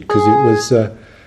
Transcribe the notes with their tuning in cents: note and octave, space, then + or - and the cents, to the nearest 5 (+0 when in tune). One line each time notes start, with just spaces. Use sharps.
G#4 +5